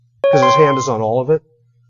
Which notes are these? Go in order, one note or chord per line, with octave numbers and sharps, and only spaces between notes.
C#5
G5
C6